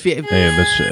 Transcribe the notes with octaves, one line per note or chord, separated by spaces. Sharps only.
G#4 G#6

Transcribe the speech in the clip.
في إيه بس